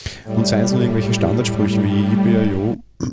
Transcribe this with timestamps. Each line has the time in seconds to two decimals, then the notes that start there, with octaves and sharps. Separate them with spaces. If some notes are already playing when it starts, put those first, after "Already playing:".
0.24 A2 G3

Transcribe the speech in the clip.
und seien es nur irgendwelche Standardsprüche wie Yippee, yo,